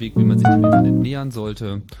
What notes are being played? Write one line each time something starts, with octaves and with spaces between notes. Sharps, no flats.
A#2 F#3 A3
A2 A3 D#4 F#5
D#5
A#2 F#3 C4 D#4 F5